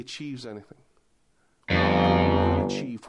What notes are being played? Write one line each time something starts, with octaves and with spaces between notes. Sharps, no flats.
G1 F2